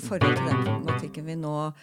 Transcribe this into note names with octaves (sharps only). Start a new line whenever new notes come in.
B2 D3
C3
B2
A2
B2